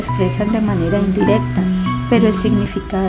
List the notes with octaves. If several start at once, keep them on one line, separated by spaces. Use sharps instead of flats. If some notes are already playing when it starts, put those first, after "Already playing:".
B2 B5
F#3
B2
F#3
A5
B2 B5
F#3
B2 C#6
F#3
B2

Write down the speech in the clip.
expresan de manera indirecta, pero el significado